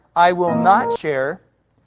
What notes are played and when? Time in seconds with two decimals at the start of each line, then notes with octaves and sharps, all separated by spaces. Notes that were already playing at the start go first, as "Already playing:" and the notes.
0.47 A#2 A#3 D#5
0.80 A#4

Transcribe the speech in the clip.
I will not share.